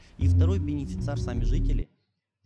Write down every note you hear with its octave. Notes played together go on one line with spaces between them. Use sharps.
F2
D4
F#3
A#1
F#2
D#1